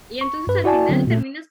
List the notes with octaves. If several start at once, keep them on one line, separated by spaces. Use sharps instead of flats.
C#6
G2 B4
E4 F#4 D5 G#5 A5
D3 F#3 B3 C4
A#2 A3